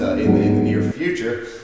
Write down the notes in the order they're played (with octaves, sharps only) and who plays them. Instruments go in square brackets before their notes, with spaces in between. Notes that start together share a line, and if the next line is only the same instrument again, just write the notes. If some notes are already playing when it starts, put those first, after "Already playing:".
Already playing: [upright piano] D2 B3
G#2 F#3 B3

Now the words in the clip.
uh, in the in the near future.